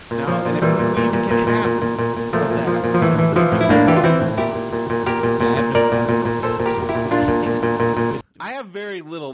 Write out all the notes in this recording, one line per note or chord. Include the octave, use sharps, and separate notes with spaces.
A#2
A#2 F3
A#2
A#2 E3 G3
A#2
A#2
A#2
A#2
A#2
A#2
A#2
A#2
A#2
A#2 F3 A3
A#2
A#2 F3
A#2
F3
A2 E3
E3
E3 F3
A2
E4
A2 A#3 D4
E3 G4
F4
E3 C4 E4
A2
A#2 E4 G4
A#2
A#2
A#2
A#2 G4 A#4
A#2
A#2
A#2
A#2 A#4 D5
A#2
A#2
A#2
A#2 A4 C5
A#2
G4 A#4
A#2
E4 G4
A#2
A#2 D4 F4
A#2
A#2
A#2
A#2
A#2